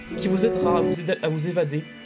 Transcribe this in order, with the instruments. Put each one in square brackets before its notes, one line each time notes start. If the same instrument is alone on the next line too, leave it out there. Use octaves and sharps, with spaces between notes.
[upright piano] E3 A3 E4 [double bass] F#3
[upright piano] B2 G#3 D4 F#4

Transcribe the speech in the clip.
qui vous aidera à vous, évader